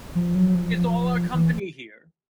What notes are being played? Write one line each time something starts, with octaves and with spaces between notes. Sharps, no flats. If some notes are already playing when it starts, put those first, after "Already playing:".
F3
F#3
F3
E3